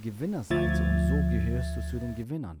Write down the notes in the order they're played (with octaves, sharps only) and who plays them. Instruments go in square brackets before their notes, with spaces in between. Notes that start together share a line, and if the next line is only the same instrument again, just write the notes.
[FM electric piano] D2 F3 E5 G#6 A6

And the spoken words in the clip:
Gewinnerseite und so gehörst du zu den Gewinnern.